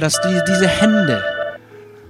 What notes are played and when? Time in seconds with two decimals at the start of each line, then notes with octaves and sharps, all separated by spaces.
0.14 D5 E5 F#6 A6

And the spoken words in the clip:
dass diese Hände,